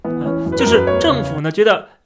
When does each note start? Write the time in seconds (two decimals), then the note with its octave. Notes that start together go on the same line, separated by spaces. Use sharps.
0.04 E3 B3
0.25 E3 C#4
0.46 F#2
0.52 B4
0.59 A#4
0.66 F#2
0.74 B4
0.87 E2 C#5
1.07 C#3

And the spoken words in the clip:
啊。就是政府呢觉得